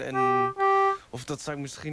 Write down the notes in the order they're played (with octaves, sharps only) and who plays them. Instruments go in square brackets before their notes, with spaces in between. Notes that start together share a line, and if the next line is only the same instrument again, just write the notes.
[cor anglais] G4
G4